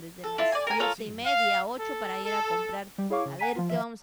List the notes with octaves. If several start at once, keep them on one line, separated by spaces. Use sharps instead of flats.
A4
E4 F4 A5
D5 G#5
A#4 G#5
F4 A4 A#4 C#5
F5
A4
A4
G3
E4 G#4 C#5 F5 C#6 D6
C#3
F#5 G#5 A#5 B6 D#7
F3 F4
E3 F3 E5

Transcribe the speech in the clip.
desde las siete Sí. y media, 8 para ir a comprar, a ver qué vamos